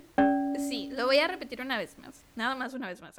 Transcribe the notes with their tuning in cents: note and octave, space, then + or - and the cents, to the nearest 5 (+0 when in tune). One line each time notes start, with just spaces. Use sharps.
C#4 +15 D5 -25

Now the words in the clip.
sí, lo voy a repetir una vez más. Nada más una vez más.